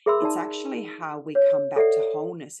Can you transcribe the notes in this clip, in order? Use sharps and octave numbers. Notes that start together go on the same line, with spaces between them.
G#4 A#4 E5 B5 C6 E6
D#4 D5 A5
C#5
A4 D5 E5 F#5